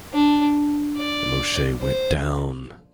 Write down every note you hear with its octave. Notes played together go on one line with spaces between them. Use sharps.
D4
D5
C5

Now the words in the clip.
And Moshe went down